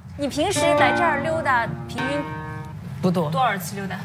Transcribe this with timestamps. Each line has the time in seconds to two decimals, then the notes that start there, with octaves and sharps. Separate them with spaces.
0.56 D4
0.78 A#2
1.98 D#3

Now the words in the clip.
你平时来这儿溜达，平均不多，多少次溜达？